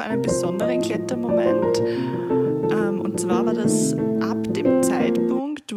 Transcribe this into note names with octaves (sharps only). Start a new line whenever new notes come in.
C3 A#4
F3 C5
F3
F3 D#5
A2
F3
F3
F3 D5
A2 C5
F3 A#4
A#2
C3
F3
C3 A4
D#3
F3 A4
F3
A2
F3
F3 A#3
F3
D#3 A3
C3
A2 A3
A2
A2
F3
F3 C4
F3
F3 A#3
F3